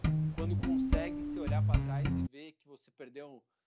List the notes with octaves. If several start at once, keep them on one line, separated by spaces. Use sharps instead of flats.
D#3
G2
C4
D4
G#2
C#3
F2